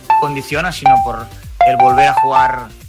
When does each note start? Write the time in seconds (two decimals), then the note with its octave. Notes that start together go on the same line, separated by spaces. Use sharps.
0.10 A5
0.86 G5
1.61 F5
1.80 G5
1.98 G5
2.17 A5
2.36 A5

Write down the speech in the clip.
condiciona, sino por el volver a jugar,